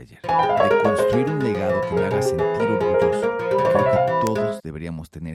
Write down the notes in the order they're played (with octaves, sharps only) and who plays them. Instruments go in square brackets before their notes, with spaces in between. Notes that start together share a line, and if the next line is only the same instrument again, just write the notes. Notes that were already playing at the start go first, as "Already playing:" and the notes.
[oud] F3
[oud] E3 [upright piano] G#5
[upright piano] G5
[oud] G#3
[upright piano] F5
[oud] A#3 [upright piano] C#5 E5
[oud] G#3 [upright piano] A#4
[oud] G#3 [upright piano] C#5
[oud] G#3 [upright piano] C5
[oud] A#3 [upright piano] G#4
[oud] G#3
G#3
F3
E3
F3
[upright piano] G#4
[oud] C#3 [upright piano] A#4
[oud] C3 [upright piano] G#4
[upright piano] G4
[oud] E3 [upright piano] G#4
[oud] F3 [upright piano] A#4
[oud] F3 [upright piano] G#4
[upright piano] A#4
[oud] A#3 [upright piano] G#4
[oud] G#3
[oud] A#3 [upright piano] A#4
[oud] F3
G3
C#3
[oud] E3 [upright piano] C5
[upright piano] C#5
[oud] C3
[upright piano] E5
[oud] C3 [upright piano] F5
[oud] E3
[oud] G#3 [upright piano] E5